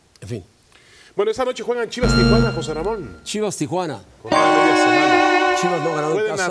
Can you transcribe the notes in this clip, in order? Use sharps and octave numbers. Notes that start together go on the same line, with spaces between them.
G1 C3 G#3 A#3 F6
D#4 F#4 C#5 D5 G5 C6